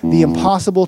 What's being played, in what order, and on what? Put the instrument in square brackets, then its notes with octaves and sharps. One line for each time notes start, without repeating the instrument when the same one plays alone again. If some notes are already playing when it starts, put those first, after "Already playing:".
[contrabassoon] E2